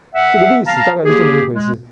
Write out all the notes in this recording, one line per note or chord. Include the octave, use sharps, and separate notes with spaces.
E5 F#5
F5 A5 A#5
A#3 G4 G#4
G#3